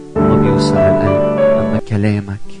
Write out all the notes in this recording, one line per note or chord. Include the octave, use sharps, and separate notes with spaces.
D2 D3 G3 A4
B4
E5
D5
C#5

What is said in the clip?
ما بيوصل للقلب أما كلامك